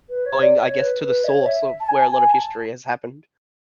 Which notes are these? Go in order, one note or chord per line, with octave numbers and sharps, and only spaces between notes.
B4
C#5
D5
E5
C#5
B4
B4
E5
C#5
E5
A5
G#5
A5
G#5
A5